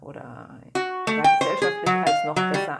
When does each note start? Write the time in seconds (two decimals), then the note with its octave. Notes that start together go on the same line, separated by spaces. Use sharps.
0.75 F#4
1.07 A3
1.24 G5
1.41 C5
1.62 G#4
1.86 F#3
2.07 F5
2.36 F#3
2.54 G3